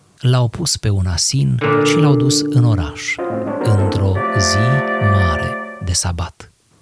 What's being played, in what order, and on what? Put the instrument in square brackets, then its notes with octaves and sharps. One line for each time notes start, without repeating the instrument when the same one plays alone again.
[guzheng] A#2 D3
[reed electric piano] C#4 F4 F#4 C5 D#5
A2 C4
G#3 D4 C5 C#5
B3 C#4 F#4 A#4 C5
A3 A#3 C4 D4 E4 A4
[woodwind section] F3 F#3 A3 G4 D5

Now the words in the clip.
l-au pus pe un asin și l-au dus în oraș, într-o zi mare de sabat.